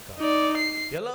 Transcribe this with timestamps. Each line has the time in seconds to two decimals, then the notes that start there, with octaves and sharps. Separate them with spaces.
0.18 D#4 D5
0.57 C7